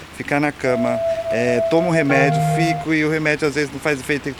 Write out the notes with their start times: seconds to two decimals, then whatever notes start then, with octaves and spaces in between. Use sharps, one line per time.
0.65 E5
2.09 D#3 F5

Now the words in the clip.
ficar na cama, é, tomo um remédio, fico e o remédio às vezes não faz efeito, tem que